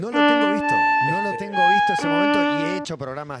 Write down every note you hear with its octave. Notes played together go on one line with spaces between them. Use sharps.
D4
A5
G#5
D4